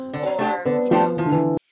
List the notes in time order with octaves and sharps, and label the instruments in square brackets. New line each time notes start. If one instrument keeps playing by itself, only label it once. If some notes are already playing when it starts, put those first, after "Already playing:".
Already playing: [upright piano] C4
[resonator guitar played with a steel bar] D3
A3 D4 G4 C5
[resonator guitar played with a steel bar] D3 [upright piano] B3
[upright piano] F3 [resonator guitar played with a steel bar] A3 D4 G4 C5
[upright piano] E3 [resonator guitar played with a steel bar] F3
[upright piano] D3
E3